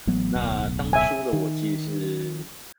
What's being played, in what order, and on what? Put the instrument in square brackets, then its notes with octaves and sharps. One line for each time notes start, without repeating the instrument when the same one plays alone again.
[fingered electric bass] A1 F#3 B3
D1 B1
[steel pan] E5 G#5
[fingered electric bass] D#3